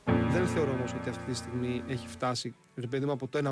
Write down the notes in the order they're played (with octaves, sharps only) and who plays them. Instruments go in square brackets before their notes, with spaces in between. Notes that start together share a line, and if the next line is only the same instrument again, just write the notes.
[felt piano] F2 A#2 C#4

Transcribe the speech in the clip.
Δεν θεωρώ όμως ότι αυτή τη στιγμή έχει φτάσει, ρε παιδί μου, από το 1